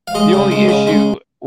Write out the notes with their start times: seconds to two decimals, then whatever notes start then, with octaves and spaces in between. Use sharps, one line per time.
0.08 F5
0.15 G#3 D#5
0.33 C#3
0.51 G#3
0.69 C#3
0.87 G#3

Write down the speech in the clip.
the only issue